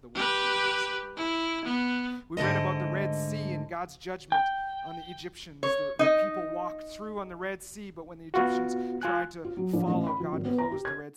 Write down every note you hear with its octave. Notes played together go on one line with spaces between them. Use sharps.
G4 B4
E4
B3
G#2 D3 A3 D#5
G5
C#5
D#4 D#5
B3 F4 F#4
F4 G#5 F#6
F4
F#3
A#1
A1
B5
F3
G#1
B3
A#5
G4
G#6